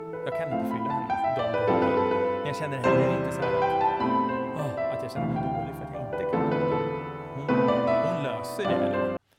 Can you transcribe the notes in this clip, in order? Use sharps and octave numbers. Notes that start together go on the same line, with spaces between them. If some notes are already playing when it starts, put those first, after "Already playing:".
Already playing: E3 A4
B4
E5
A2 F3 A3 C4 F5
B5
A5
G5
E5
D5
B4
G2 F3 C4 A4
B4
A4
B4
E2 C3 G3 C5
B4
G5
A5
B2 A3 C4 B5
C5
D5
E5
D2 C3 E3 F5
G5
F5
D5
B4
E2 D3 F3 A3 C4 A4
B4
A4
B2 A3 C4 B4
D5
E5
G2 F3 C4 D5
C5